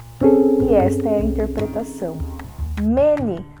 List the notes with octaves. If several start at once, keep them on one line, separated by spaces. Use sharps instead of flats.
C4 C#4 G#4 A4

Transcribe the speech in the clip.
e esta é a interpretação. Mene,